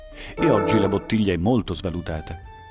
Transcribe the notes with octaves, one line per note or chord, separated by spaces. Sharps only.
E3 D4 A4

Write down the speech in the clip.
E oggi la bottiglia è molto svalutata.